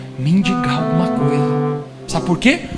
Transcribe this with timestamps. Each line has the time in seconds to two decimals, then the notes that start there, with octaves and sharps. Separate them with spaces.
0.43 B3
0.77 A3 B3
1.17 D3
2.07 C2 B2